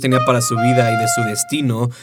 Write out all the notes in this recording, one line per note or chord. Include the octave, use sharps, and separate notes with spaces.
D#5
F5